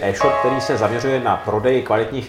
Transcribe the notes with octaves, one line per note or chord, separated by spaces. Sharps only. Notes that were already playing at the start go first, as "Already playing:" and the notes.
C#5 D#5 E5 G#5 C6 C#6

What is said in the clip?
e-shop, který se zaměřuje na prodej kvalitních